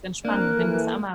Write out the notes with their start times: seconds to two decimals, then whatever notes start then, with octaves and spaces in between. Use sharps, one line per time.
0.25 A#3 C4 D4 A#4 D5 F#6
0.57 E3 A4